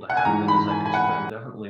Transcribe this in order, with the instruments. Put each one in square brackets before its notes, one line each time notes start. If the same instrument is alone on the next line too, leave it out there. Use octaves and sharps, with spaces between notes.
[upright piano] F#5
G#5
G#2 E3 A#5
B5
G#5
G#5
F#5